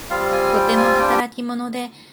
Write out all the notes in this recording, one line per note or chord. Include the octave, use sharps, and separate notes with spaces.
G3 C4 F4 F5
G#5
G5
G#5
G3 D4 F4 G5